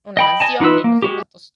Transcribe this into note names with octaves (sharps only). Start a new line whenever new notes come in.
D#5 G5 B5
D#5 G#5 A5
E3 D#4 F4 B4 E6
A#3
G#3 F#4 G4